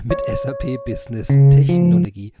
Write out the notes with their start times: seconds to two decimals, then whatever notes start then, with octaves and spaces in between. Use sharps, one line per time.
0.11 C#5
1.30 C#3
1.69 F3